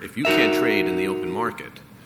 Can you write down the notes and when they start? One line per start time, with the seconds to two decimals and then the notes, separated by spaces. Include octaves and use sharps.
0.25 D#4 F#4 A#4 E5